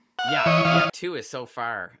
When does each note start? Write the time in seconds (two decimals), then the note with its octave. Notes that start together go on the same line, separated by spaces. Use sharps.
0.19 F#5
0.28 F5
0.38 E5
0.46 E3 C#5 D#5
0.65 E3 D#5 F5